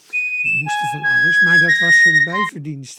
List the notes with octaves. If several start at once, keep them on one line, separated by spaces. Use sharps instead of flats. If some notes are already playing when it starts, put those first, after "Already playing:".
D#7
E7
G#5
G#6
A#6
C6